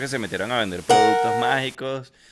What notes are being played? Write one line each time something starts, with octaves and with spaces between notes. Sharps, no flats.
A#4 F#5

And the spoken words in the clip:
que se metieron a vender productos mágicos,